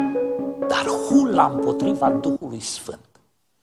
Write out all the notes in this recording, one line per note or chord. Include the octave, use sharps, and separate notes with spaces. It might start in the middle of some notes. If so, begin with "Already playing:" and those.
Already playing: C#4 G#5
B4
C#4
C#5
A4
C#4
C#4
A4
C#4
C#4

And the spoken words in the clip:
Dar hula împotriva Duhului Sfânt